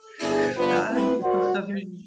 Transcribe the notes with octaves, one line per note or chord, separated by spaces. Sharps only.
G1 B3 D4 E4 G#4
G1 B3 D4 F4
C4 E4 B4
F#4 A#4 C5 D5 F#5